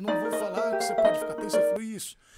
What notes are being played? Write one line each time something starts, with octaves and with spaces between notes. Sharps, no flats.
D#4 D5
A#4
D#5
A#4
A#4 E5
G4
F5
A#4
E5
D#4 D#5
A#4
D#4
A#4 D5